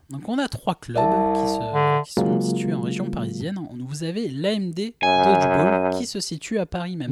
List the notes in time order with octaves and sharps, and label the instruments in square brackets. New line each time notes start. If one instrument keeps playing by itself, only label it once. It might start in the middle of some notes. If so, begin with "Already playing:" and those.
[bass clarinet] C2 [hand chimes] D5 E5 A5
[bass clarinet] D3
[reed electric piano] C#3 F#3 G#3 A#3 F4
[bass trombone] F#2 [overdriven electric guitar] G#5